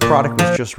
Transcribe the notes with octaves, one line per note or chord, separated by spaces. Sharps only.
A#2
F3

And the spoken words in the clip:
product was just